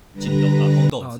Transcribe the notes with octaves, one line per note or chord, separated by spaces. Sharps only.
D3 G3 B4 A#5 A#6